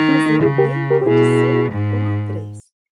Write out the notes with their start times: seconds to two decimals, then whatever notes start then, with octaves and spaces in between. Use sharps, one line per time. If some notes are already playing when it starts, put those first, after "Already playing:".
Already playing: D#3
0.09 C#4
0.26 D#4
0.42 C#3 E4 G#4
0.58 G4 A#4
0.90 G4 A#4
1.02 G4
1.06 B2 E4 G#4
1.72 G#2